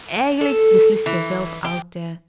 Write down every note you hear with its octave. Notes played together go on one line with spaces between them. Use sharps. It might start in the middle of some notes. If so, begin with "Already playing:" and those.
A4
E3
G4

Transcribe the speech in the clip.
eigenlijk beslist jij zelf altijd